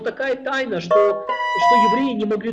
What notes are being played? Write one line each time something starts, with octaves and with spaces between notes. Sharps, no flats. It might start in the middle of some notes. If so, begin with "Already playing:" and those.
B4 D#5 C#6
C5 B5
F5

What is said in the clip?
такая тайна, что, что евреи не могли